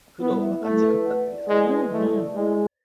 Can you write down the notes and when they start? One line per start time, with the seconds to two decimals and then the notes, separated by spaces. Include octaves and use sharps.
0.20 B3 E4
0.42 E5
0.62 A3 E4
0.84 B4
1.06 F#5
1.27 D5
1.48 G#3 E4
1.71 B4
1.91 A3 E4
2.13 D5
2.34 G#3 E4